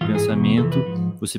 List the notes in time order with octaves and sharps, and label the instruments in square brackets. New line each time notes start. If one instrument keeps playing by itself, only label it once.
[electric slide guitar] E3 F4
G#2
G#4
E2 B2
F2 C3 E3 A4
B4
G#2 F3